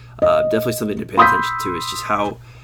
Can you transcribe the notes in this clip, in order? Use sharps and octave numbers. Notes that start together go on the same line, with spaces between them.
D#5
B5 C6 D#6 E6 G6 B6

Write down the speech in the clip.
uh, definitely something to pay attention to is just how